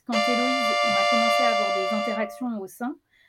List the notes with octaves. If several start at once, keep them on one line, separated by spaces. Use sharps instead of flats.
D5 F5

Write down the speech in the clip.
Quand Héloïse, on a commencé à avoir des interactions au sein,